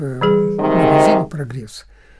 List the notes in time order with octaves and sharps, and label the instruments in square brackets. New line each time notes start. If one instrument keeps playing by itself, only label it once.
[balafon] E3 G3 G#4
[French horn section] G#2 C3 D#3